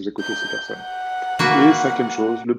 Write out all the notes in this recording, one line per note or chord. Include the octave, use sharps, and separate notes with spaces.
G6
F#5
A#3 F#4 B4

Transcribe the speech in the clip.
vous écoutez ces personnes. Et cinquième chose, le